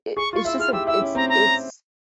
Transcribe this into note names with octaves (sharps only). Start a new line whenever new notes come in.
G#4 C#6
F4 C#6
E4 E6
G#4 F6
G4 E6
E4 E6
C#4
C4 A#5
A#5